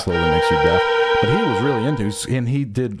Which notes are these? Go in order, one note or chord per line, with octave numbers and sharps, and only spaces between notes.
A#4 B4 G5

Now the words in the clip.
slowly makes you deaf. But he was really into, and he did.